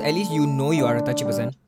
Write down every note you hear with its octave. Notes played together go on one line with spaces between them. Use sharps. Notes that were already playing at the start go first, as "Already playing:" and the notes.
Already playing: D3 A3
A3
E4
D3 D4
G3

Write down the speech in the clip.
At least you know you are a touchy person.